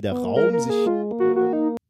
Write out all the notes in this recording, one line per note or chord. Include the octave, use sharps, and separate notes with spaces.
B3
A#3
G#3 A#4
A#3 A#4
G#4
G#3 F4
A#3
F#4
F#4
D#4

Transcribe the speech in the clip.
der Raum sich äh,